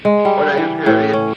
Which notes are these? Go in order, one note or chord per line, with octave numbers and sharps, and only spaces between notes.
G#3
G3
E3
A2
C#4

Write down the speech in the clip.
Hola, yo soy David.